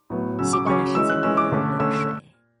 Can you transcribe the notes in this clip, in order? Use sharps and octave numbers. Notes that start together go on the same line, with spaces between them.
A2 F#3 B3
C#3 F#3 C#4 E6
D6
C#3 F#3 C#4 C#6
E3 G#3 C#4 E6
F#6
E3 G#3 C#4 E6
D6
D3 A3 C#4
D3 A3 C#4 E6
E6